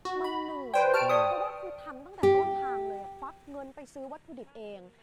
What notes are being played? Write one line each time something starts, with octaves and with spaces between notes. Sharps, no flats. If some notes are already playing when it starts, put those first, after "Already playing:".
F#4
B5
B4 C5 D5 G5
G4 A5 F6 D7
D5 F5 G5 D#6
G4